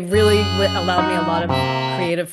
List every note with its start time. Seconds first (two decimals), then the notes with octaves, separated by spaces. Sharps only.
0.14 F#2 G#4 F#6
0.98 D#4 F#4 F#5
1.49 C3 A#3 E5